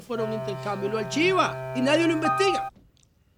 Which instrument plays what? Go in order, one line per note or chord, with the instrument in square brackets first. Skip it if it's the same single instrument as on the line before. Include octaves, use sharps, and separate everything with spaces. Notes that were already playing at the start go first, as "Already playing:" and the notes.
[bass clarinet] C3
[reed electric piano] G5 D#6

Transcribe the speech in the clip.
fueron intercambios y lo archiva y nadie lo investiga.